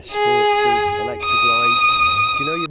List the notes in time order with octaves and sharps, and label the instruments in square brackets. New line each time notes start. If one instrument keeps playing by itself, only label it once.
[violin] G#4
D#6